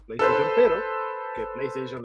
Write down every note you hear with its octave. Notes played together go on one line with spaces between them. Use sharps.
A4 B4 C5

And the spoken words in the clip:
PlayStation, pero que PlayStation